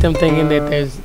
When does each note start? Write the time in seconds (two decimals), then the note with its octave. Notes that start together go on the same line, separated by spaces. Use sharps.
0.15 C5
0.28 D3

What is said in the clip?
them thinking that there's